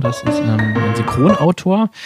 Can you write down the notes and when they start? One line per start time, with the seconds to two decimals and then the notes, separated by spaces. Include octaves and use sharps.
0.05 C#5
0.27 D4
0.59 A#6
0.75 A#2
1.08 D6
1.29 C#5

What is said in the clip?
Das ist ähm, ein Synchronautor.